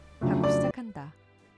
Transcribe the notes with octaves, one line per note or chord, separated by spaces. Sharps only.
F2 C#3 F#3 A3 D4
D5